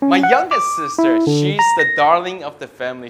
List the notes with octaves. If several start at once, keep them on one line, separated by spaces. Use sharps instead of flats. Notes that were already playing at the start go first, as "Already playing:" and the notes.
C#4
F#5
D6
E4
D3
A#5
A#6